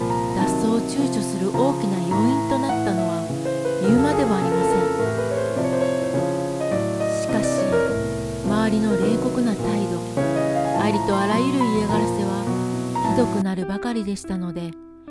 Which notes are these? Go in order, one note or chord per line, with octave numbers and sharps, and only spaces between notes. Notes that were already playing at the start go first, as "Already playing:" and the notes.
Already playing: A#2 F3 B5
A#5
A#5
C3 D#3 F#3 A5
C3 F3
C#3 F3 A#5
A2 E3 A#5
A#5
A#5
A2 E3 F#5
E5
C#3 E3
C5
B4
C#3 F#3 A#4
A4
G#4
G#4
C#3 F3 A4
A#4
A4
A#4
A4
A2 E3 A#4
B4
C#5
C5
C3 F3 D5
C#5
C5
C#5
C5
C#3 F3 C#5
D#5
A2 F#3 D5
D#5
C3 E3 D#5
D5
C#5
A#4
A2 E3 A#4
C3 F3
A#4
C3 D#3 F#3 B4
A#2
F3
C#3 E3 C#5
D#5
F5
G#5
A2 F3 A5
A#5
C6
B2 F#3 C6
B5
A#2 F3 A#5
B2 F#3
A#5
A2 F#3 A5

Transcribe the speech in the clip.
脱走を躊躇する大きな要因となったのは言うまでもありません。しかし周りの冷酷な態度ありとあらゆる嫌がらせはひどくなるばかりでしたので